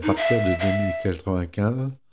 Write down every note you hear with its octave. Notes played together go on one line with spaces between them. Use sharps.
D#4
E5
E5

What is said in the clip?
partir de 2095,